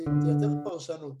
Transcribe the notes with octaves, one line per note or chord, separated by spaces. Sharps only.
D3